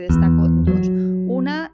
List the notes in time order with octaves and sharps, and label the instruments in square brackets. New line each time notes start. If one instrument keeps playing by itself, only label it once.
[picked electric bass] E2
F#3